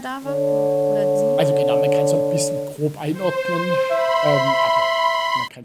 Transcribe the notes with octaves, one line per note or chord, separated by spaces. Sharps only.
D3 C#5
C5
E5 B5 C6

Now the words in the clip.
da war. Genau. Oder sie. Also genau, man kann es so ein bisschen grob einordnen, ähm, aber man kann